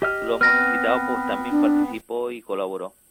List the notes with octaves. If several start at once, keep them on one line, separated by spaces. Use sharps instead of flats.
G4 D#5 F6
B3 C4 B4 F6 A#6
D4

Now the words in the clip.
lo hemos necesitado, pues también participó y colaboró.